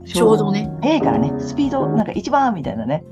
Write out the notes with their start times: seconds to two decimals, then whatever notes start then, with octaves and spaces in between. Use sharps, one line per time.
0.23 D#3 F#3 C#4
1.00 E2 C#3 G#3 C#4 E4
1.79 D#3 G#3 C#4 F#4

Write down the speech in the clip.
衝動ね。早いからね、スピード、なんか一番みたいなね。